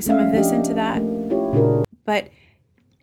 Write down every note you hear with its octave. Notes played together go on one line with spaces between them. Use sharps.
A3 C#4 E5 F5
F3 D4 G4 D#5
A3 A#3
C#4 E4 F4 G4 C#5
A#2 C#3 D4 F#4 G#4 A#4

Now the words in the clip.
some of Mhm. this into that, but